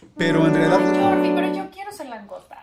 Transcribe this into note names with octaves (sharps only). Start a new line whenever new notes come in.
F#3 A3 B3 D4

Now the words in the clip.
pero en realidad. Ay, Jordi, pero yo quiero ser langosta.